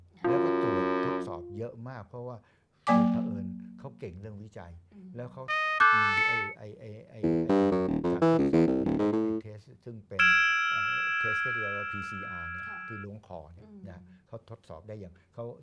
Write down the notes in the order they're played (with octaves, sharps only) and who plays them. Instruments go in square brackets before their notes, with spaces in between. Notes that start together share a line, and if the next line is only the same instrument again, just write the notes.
[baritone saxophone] F#2 [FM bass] F4
[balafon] F#3 A#3 D5 G#5 D6
[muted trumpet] D#5
[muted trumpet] A4 [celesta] D6 F#6 G6
[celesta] C#7
[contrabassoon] E2
G2
F#2
D#1
F2
E3
C#2
E2
C2
D1
G#2
A2
[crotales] E6 F6 G#6 D7 E7